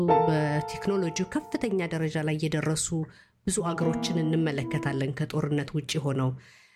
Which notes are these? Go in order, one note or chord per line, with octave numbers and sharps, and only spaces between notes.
A4 A#4 F5 A5
E3
A#3 B3
E4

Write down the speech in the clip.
በቴክኖሎጂው ከፍተኛ ደረጃ ላይ የደረሱ ብዙ አገሮችን እንመለከታለን ከጦርነት ውጭ ሆነው።